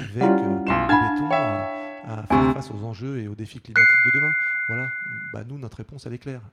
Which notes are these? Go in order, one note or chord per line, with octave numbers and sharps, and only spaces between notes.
G3 C#4 E4 F4 F#5
B1 C6 E7
D4 F5 F#5 A5 B5 G#6
C#5 E5 G5
D2 C3 G#5 A5 C#6
F#6 C7 C#7